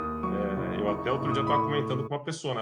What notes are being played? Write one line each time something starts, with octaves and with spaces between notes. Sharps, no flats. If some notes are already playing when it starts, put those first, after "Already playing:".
Already playing: D#2 D#6
F#3 C#6
F#1
D#4 C#6
C#6
A2
C#6
D#6
B5
A3 C#6
C#6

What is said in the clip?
é, eu até outro dia estava comentando com uma pessoa, né?